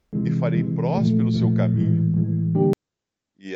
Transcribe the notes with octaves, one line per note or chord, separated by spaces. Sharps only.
C3 E3 G#3
C3 E3 G#3
A#2 F3 A3
A#2 F3 A3
A2 E3 G#3
A2 E3 G#3
D3 G3 A#3 D4 G4